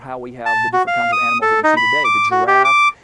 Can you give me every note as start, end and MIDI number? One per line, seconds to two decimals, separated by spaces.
0.46 0.68 81
0.73 0.82 66
0.87 1.11 77
1.12 1.38 87
1.42 1.60 69
1.64 1.74 63
1.77 2.03 83
2.05 2.28 86
2.31 2.44 66
2.48 2.63 67
2.65 2.88 86